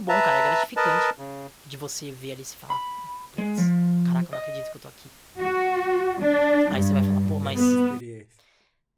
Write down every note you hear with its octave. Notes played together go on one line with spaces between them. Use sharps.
B4 E5 A5 A#5
A#4 B4 D#5 A5
C#3
B5
G#3
F3
D#5
F#4
D4
G2
B3